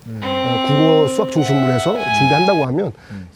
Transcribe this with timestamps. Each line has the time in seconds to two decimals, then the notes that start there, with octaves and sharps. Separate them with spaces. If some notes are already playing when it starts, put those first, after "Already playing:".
0.22 C4
1.38 E5 F#5
1.98 G#5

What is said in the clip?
음. 어, 국어 수학 중심으로 해서 음. 준비한다고 하면 음.